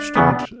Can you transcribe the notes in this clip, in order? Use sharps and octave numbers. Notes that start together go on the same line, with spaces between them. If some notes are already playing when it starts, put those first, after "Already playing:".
Already playing: D4
E2 C#3 E3 B3